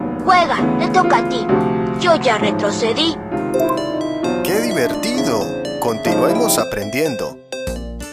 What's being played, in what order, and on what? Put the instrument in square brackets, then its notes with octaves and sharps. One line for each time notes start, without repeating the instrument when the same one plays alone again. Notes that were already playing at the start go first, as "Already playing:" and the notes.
Already playing: [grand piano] F1 D#2 D#3 F#3 B3
D2 C#3 E3 B3
F4
D2 C3 F3 F#4
A1 G#2 F3
C#2 C3 D#3 F4
E4
D#4
E2 B2 F#3 F4
D#4
D4
E2 C#3 E3
D#2 C#3 F3 D#4
E4